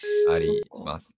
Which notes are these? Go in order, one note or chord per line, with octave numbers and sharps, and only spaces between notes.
G#4